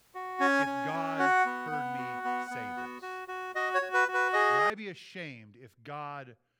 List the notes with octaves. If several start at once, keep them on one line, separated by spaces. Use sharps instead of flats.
F#4
C#4 G#5
C#4
C#4
F#4 F#5
B3
B3
F#4
B3
B3
F#4
F#4
F#4
F#4 D#5
C#5
F#4
B4
F#4
B4
G#4 D#5